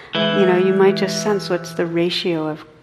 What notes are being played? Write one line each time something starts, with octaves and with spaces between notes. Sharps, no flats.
E3 G#3 B4 E5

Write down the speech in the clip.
you know, you might just sense what's the ratio of